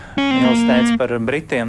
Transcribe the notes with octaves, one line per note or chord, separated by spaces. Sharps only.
C#4
C4
A#3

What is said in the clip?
Nils teica par Britiem.